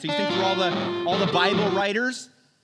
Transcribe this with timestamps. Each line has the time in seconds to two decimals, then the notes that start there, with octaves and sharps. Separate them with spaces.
0.09 D4
0.30 A2 G3 F4
0.71 A2 G3
1.12 A2 F3 A4
1.27 A4
1.33 G4
1.53 A2 F3 F4